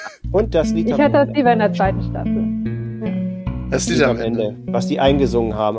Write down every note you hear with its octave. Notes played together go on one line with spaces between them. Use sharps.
A#1
A3
A#2
F3
A#1
A3
A#2
F#3
B1
A#3
B2
F#3
B1